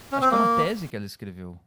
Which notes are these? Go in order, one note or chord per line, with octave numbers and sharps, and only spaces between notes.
C#4
C4
A#3